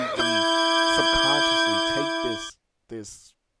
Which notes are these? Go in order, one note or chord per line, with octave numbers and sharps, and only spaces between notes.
E4 D6 G6 G#6